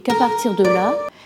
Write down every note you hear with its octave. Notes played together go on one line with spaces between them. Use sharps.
A#4
D5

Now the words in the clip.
qu'à partir de là,